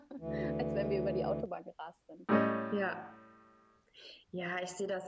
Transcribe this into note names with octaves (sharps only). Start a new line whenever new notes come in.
D2 E3
A2 G3 C#4 D#5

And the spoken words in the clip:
als wenn wir über die Autobahn gerast sind. Ja. Ja, ich sehe das.